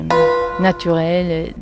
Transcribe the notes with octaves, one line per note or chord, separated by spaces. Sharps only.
F4 B4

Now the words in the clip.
naturelles